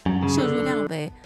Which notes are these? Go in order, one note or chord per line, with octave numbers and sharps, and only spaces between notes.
F#2
C#3
D3